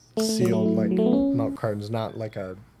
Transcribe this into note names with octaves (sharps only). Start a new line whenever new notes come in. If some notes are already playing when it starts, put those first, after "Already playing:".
A3
A3
F#3
A3
E4
F#3
A3
B3
C#4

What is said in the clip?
sealed like milk cartons, not like a